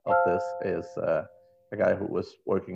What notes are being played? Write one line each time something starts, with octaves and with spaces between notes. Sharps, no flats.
C5 F5 A5 E6 F6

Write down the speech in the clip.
of this is uh, a guy who was working